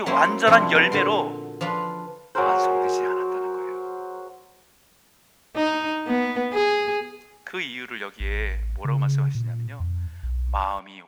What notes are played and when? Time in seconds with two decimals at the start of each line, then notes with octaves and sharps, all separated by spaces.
0.06 F#3 A#3 C#4 E4 C5
0.47 C3 F3 G3 D4 E4
0.75 B3 G#4
0.92 A#2 D3 F#4 C6
1.61 F3 D4 F4 B4
2.35 F#3 G#4 A#4 C5
5.55 D#4
6.07 B3
6.53 G#4
8.20 A1
8.85 C#3
9.35 A#2
9.80 F2
10.23 B1